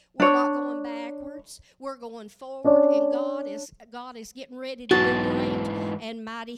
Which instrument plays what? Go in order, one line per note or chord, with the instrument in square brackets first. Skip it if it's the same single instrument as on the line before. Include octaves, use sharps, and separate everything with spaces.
[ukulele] D4 C#5
[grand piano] C#4 D4 C#5 D5
[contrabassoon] B1 [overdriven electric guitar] G#2 E3 [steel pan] F#4 [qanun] A5